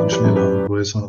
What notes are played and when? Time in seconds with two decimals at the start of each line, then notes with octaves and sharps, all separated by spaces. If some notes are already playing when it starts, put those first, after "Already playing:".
Already playing: F#2 E3 B4 D5
0.12 G4 B4
0.25 F#2
0.36 G4 B4